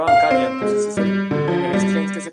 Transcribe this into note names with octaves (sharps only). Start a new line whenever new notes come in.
F5
C4
G#3
G3
D3
F3
G3